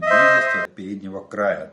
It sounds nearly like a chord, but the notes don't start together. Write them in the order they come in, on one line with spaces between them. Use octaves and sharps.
D#5 E5 C5